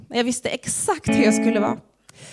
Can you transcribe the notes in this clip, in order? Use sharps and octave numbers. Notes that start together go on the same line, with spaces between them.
A3 C#4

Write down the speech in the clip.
Jag visste exakt hur jag skulle vara.